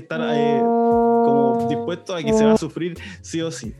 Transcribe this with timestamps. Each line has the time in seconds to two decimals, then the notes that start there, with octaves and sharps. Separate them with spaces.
0.16 A#3
2.24 A3